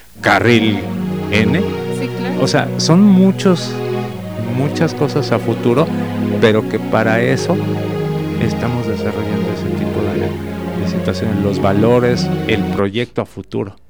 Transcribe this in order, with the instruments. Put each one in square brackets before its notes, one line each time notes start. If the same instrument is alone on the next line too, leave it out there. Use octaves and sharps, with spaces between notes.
[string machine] G#2 F#3 A#3
F#2 D#3 F#3 G#4
A#4
B2 F#3
B2 F#3
B2 G#3 G#4
F#4
G#2 F#3 D#4
B3
A#2 F#3 B3
C#4
G#2 F3 G#3 B3
B2 F#3 C#4
G#2 D#3 F#3 G#4
F2 D#3 G#3
A#4
F#2 F3 G#3
G#4
F#2 D#3 G#3 F4
D#4
F#2 F3 G#3 C#4
F#2 C#3 F#3
D#4
F2 D#3 F#3 F#4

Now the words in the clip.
carril N. Sí, claro. O sea, son muchos, muchas cosas a futuro, pero que para eso estamos desarrollando ese tipo de, de situaciones, los valores, el proyecto a futuro.